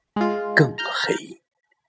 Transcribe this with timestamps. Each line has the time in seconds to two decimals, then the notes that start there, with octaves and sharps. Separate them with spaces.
0.16 G#3 F4
0.78 A#5 F6 G6